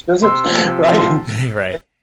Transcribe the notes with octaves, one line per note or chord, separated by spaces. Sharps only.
C3 C6 E6
F3
C3
F3
C6